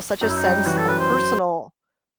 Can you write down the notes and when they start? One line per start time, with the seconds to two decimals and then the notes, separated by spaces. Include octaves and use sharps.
0.21 F#2 D#4
0.29 E4
0.37 D#4
0.44 G3
0.66 E3 F#4
0.77 A4
0.88 F#2 B4
0.99 C5
1.09 F#3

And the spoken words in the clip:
such a sense of personal